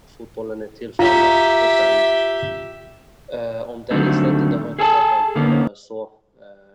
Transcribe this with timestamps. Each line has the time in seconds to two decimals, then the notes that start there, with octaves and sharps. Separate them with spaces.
0.99 F4 G4 E5 A#5
3.91 D3 D#3 F#3 G3 A3 C4
4.79 G#4 A4 G#5 A5
5.35 D3 D#3 A#3 B3 C#4